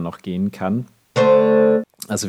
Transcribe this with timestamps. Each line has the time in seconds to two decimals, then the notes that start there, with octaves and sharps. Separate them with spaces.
1.16 D3 A3 C5